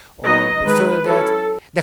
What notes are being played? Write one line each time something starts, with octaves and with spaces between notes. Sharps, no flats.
F#3 B3 D#4 D#5
D#3 G#3 D#4 B4
F#3 C#4 E4 A4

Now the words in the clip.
a földet, de